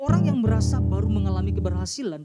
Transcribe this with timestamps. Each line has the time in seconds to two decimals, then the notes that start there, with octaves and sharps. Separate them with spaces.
0.08 A2 E3 G3
0.46 E2 G2 A#2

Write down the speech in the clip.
orang yang merasa baru mengalami keberhasilan